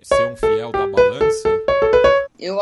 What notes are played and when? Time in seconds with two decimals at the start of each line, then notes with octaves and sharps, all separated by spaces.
0.11 C#5
0.43 A4
0.74 G4
0.97 B4
1.21 A4
1.45 A4
1.68 C#5
1.82 A4
1.93 B4
2.04 C#5